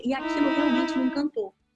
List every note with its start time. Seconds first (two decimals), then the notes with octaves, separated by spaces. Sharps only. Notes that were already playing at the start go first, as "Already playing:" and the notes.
0.19 D#4 E4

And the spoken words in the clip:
e aquilo realmente me encantou.